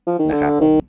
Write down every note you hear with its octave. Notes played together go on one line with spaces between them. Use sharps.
F3
D#3
D3
D#3